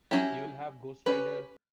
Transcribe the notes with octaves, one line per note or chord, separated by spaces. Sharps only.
F#3 C#4 E4 G4
C#4 G4 B4